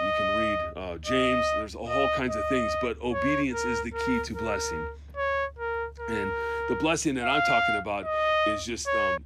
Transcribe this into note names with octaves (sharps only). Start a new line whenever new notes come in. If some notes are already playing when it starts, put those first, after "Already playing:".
Already playing: D#5
D#5
D#5
D#5
C#5
A#4
A#4
A#4
C#5
A#4
A#4
F5
D#5
C#5